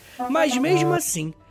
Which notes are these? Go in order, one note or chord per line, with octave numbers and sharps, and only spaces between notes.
B3
C#4
B3
D3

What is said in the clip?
Mas mesmo assim,